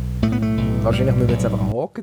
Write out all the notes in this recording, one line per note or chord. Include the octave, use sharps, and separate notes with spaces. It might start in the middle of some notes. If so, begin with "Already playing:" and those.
Already playing: B1
A2 A3
B3
A3
B1
A2 G3
B1